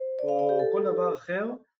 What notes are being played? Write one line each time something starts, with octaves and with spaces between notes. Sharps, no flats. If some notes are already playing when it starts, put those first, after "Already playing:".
Already playing: C5
D5
F5
D5
G4
A4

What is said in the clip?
או כל דבר אחר,